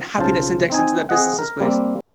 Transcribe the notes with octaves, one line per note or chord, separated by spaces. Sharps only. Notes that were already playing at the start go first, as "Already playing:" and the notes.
B1 C#3 F4 C5 A5
C4 D#4 G#5
C4 G#4 D#5 F#5
A#4
G3 A#3 C4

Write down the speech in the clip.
happiness index into their businesses, please?